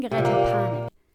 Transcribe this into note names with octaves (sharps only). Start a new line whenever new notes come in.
C3
A#2
A#3